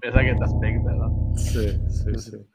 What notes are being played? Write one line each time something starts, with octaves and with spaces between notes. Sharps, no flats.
E1 D2 G#2 B2